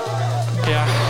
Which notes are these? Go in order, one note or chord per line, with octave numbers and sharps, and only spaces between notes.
A#2
A#2
A#2
A#2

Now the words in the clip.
Yeah,